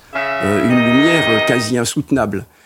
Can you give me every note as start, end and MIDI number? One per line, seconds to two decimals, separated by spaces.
0.13 0.66 49
0.13 0.66 76
0.69 1.70 48
0.69 1.70 51
0.69 1.70 63
0.69 1.70 75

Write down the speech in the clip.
euh, une lumière euh, quasi insoutenable.